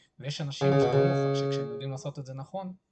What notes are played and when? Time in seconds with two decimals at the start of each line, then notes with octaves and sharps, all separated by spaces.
0.61 C#3
0.72 C#3
0.82 B2
0.93 C#3